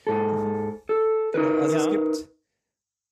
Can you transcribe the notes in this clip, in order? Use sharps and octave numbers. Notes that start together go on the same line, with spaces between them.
G#2 A4
A4
D#4 A#4 B4